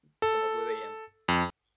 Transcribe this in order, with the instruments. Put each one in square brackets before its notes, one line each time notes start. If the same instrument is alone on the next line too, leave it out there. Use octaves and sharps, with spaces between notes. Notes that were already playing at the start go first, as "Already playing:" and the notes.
[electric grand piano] A4
F2